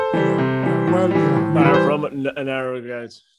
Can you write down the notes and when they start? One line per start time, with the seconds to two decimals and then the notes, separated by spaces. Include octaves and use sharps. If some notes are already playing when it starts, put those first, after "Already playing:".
Already playing: A4 C5
0.13 E3 G3
0.38 C3
0.63 E3 G3
0.87 A2
1.11 E3 G3
1.36 A2
1.60 E3 G3 B4
1.74 C5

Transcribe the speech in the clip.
yeah. Um, well, yeah. I mean, Far from it, an hour guys.